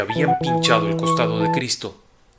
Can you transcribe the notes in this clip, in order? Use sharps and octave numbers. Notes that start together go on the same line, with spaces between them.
A5
E3
F#5
E3
G#5
C#6
C#6
A5